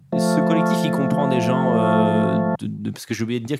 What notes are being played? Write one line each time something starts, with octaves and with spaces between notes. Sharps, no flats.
F3 A3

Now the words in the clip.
Ce collectif, il comprend des gens euh, de, de- parce que j'ai oublié de dire